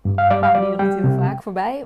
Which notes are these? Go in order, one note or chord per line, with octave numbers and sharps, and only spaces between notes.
G2
F5
G3 D5
F5
G3 D5
G3 G5
C3